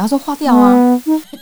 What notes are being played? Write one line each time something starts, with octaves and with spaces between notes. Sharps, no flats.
B3
D#4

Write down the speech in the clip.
他说花掉啊。